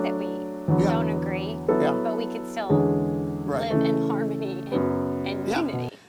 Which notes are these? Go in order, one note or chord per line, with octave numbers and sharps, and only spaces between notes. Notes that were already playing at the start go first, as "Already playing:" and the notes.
Already playing: F#3 A3 D4
E2 D3 F#3 B3
F#3 B3 E4 A4
E2 D3 G#3 C#4 G#4
C#3 E3 A3
F#2 C#3 F#3 B3
B2